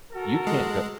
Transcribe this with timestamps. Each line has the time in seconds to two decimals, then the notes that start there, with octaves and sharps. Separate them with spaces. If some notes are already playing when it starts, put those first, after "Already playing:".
0.13 F#4 A4 A#4
0.47 G#3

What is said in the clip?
You can't go.